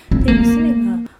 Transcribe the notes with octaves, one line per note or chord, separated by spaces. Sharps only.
C4
A#3